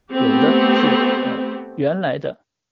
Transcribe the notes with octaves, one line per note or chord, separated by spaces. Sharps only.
A3 B3 C4 G4